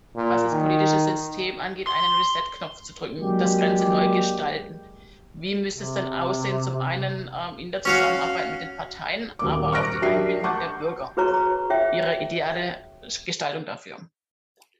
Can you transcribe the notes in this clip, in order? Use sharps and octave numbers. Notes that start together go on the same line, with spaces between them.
A#2
D#3
C6
F#3 G#3 A#3 D4 G4
C3
C#4 F#4 F5
D#1 A#3 D6
C#6 F6 F#6 A#6 D7
F#3 D4 G4 A#4 E5 C7
F#5 A5 C#6 D6 G6
F#4 G#4 B4 C#5 A#5 C#6
G#4 C#5 E5 G5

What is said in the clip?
was das politische System angeht, einen Reset-Knopf zu drücken, das Ganze neu gestalten. Wie müsste es dann aussehen? Zum einen ähm, in der Zusammenarbeit mit den Parteien, aber auch die Einbindung der Bürger. Ihre ideale Gestaltung dafür.